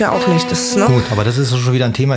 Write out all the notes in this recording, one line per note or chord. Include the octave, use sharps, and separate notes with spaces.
B3
B3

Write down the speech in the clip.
ja auch nicht. Das, ist, ne? gut, aber das ist schon wieder ein Thema.